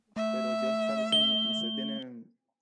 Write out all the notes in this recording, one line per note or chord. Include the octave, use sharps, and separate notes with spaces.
A3 E5
G7